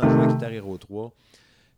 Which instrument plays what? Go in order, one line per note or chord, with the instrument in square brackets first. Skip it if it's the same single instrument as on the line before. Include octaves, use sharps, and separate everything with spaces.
[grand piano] C3 D#3 A3